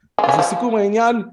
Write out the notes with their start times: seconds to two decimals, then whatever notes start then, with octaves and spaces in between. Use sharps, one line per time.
0.19 G#3
0.24 F4
0.29 C#4
0.34 G#3
0.39 F3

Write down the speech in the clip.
אז לסיכום העניין,